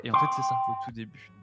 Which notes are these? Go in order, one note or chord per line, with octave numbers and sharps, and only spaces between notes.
G5 C6